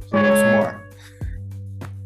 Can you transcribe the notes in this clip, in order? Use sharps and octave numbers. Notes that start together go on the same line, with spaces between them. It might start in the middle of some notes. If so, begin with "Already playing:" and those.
G#3 C#5